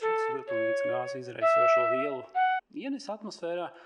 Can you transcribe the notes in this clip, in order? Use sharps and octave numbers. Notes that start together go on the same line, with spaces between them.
A4
C#5
E5
F#5